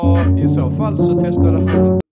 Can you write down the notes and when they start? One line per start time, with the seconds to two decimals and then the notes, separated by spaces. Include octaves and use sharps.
0.03 F#2
0.23 F#2
0.41 D3
0.60 D3
0.78 D3
0.99 F3
1.18 F3
1.37 F#2
1.55 F#3
1.74 F#3